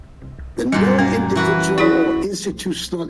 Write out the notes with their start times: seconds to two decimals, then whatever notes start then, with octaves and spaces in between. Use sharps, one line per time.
0.72 F#2 A#2 F#3 G3
0.99 A#3 C#4
1.35 E3 F#4 B4
1.78 E4 F#4 G#4 D5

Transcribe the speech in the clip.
that no individual or institutional